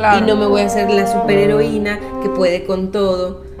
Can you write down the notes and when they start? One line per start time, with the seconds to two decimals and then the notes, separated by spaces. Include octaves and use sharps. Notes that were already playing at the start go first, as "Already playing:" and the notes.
0.13 C4
0.50 A#3
0.88 A#3
1.25 D3
2.01 C4